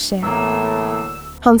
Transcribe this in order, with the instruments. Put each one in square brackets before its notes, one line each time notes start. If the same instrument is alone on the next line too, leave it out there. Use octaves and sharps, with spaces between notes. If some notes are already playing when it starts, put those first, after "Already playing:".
[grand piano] E2 A#3 [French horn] A2 [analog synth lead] E6